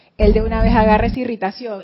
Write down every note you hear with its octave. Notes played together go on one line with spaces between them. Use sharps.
F3
G3
G#3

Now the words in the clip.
él de una vez agarra esa irritación.